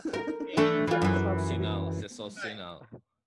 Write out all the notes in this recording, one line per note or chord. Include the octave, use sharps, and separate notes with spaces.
A#4
E3 A3 D4
E3 F4
F#2 E3